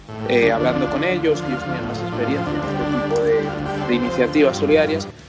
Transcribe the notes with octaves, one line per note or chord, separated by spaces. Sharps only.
A2
G3
D2 D4
D3 F3 D4
D2 D4
D3 F3
D2
D3 F3
D2 F4
D3 F3
A2
F3
A2 D4
F4
F3
C4
D2 D4
D3 G3 C4
D2 D4
D3 G3
D2
D3 G3
D2 F4
D3 G3 G4
A4
D2 C5
C3 F3
D2
C3 F3
G2
F3
G2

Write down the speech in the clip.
eh, hablando con ellos, que ellos tenían más experiencia en este tipo de, de iniciativas solidarias,